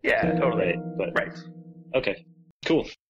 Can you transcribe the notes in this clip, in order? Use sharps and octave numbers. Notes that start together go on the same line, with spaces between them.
E3 F3 B3 D#4 A#4 F5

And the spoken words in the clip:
Yeah, totally. Right. But Right. okay. Cool.